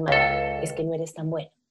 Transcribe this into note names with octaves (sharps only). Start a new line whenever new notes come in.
C#2 A4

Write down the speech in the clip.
mal, es que no eres tan bueno,